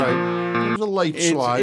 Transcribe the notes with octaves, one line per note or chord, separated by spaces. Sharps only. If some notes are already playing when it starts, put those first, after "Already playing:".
Already playing: A#2 A#3
F3
A#2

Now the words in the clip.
Right. It was a late It's, slide.